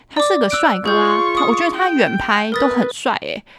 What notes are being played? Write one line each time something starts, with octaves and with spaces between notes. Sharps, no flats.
D5 D6
E6 F#6 D7
F4 G#4 C#6 G6
D#6
G5
A#4 B4 D#6 A6